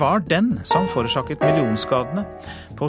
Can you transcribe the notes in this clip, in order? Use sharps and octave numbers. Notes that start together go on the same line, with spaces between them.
A#4 A5 A#5
D#4 F#4 G4 C#5 E5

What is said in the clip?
var den som forårsaket millionskadene på